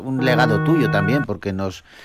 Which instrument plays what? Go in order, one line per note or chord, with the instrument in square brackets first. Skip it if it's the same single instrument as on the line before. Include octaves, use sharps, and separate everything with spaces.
[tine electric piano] D#3 [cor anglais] F#4